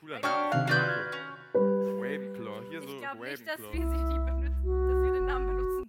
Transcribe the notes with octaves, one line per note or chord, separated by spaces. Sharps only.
D4 F#4 G4 C#5 F6
C3 D#3 F5 F#6
F4 F#4 B4 D5 G6
F6 G#6
C#4
G3 B4
C2 E4
F#4
G1